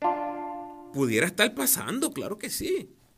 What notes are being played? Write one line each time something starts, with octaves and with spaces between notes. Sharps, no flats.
D4 F4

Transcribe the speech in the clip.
Pudiera estar pasando, claro que sí.